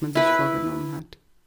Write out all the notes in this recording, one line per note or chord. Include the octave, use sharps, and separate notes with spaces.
E4 B4